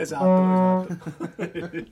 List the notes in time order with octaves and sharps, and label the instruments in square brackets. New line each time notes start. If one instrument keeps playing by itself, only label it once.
[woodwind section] F#3